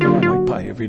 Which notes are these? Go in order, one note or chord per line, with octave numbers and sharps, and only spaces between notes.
D3 F#3 A#3 D4 F4 G4
F4
F#4